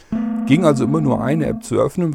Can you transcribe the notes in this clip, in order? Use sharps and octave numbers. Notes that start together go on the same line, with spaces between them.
A3 B3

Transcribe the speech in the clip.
Ging also immer nur eine App zu öffnen.